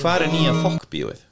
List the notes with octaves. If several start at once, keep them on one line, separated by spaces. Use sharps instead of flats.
B4
E2 D#3 F#3 A#4
E4
F#4
G#4
A#4